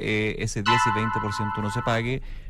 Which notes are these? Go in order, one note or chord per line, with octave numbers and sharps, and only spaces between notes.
A5 B5 C6 E6 F#6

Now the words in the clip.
eh, ese 10 y 20% no se pague,